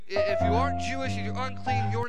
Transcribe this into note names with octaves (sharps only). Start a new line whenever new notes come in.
D#5
E5
F2 F5
G2
G#2 G5